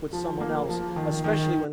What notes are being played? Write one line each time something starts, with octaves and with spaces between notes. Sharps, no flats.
F3
A#3
F3
D#3
D#3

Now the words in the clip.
with someone else, especially when